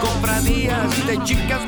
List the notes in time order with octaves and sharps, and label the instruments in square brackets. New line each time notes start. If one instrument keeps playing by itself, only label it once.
[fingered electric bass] G3 [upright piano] C#4
[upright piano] C4
[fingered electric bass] C#4
[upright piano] A#3
[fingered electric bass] G2 [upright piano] D#3
[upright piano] C4
[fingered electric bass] A#3
[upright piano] C#3
[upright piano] C3 [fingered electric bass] G3
[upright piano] C3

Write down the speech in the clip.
Compradías de chicas